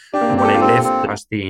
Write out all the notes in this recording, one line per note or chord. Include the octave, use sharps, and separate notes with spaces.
D4 G4
A#3
C4
G4
A4
F4
C4 G4
C4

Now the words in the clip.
And when I left ASTI